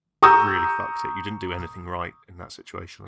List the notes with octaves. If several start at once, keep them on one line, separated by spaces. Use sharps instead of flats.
A#5 C#6 D#6 E6 G6